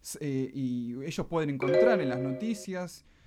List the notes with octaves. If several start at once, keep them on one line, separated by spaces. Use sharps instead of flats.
F#4
C5
D#5